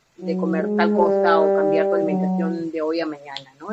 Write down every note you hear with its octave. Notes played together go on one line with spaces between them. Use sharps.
F#3
G#3
G3
F#3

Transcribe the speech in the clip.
de comer tal cosa o cambiar tu alimentación de hoy a mañana, ¿no?